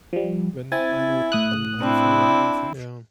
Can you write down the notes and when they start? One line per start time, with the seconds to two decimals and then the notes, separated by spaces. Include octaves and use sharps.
0.13 F3 G3
0.72 C4 E4 G#5 A6
1.32 A2 D#6 F#6
1.81 C4 D4 E4